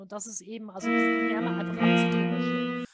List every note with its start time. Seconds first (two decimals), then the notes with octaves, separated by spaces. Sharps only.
0.82 A#3 E4
1.38 F3
1.75 F3 A#3
2.26 B3